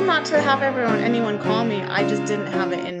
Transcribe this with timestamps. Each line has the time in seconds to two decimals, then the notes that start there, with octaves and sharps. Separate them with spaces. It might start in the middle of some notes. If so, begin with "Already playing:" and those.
Already playing: B2 A3 C#4
0.34 A2 G#3 B3 D4
0.88 C#3 G#3 D4 F4
1.44 C#3 F#3 C#4
1.98 C#3 G#3 D4 F4
2.53 F#3 C#4 F4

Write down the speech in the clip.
him not to have everyone anyone call me. I just didn't have it in